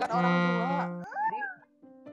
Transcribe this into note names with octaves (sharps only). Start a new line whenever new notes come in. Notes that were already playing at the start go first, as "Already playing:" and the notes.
F3